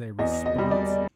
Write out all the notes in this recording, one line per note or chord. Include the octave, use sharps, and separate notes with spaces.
E2 D#5
D#5
G3
D5